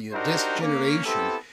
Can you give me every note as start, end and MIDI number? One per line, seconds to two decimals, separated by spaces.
0.13 0.60 62
0.13 0.60 63
0.13 0.60 66
0.13 0.60 67
0.13 0.60 70
0.13 0.60 72
0.61 1.01 58
0.61 1.01 61
1.05 1.36 59
1.05 1.36 60
1.05 1.36 64
1.05 1.36 67
1.05 1.36 69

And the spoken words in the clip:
you, this generation